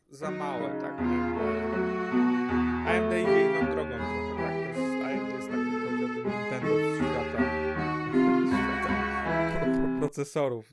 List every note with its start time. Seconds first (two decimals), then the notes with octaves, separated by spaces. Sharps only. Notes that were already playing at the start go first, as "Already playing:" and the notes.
0.22 F#3 D#4
0.59 C#3
0.98 E2 F4
1.35 A3 F#4
1.72 F#3
2.11 B2
2.49 E2
2.86 A3
3.24 C#3 G4
3.60 D#2
3.98 E1 G#4
4.36 E3 G4
4.74 C4 G#4
5.12 G#3
5.49 B2 A4
5.87 B2
6.24 G#3 G#4
6.62 D#3 A4
6.99 D#2 G#4
7.37 D#2 G4
7.76 D#3 F#4
8.12 C3 F4
8.50 C#2 F#4
8.89 C#2
9.25 E3 E4
9.63 C3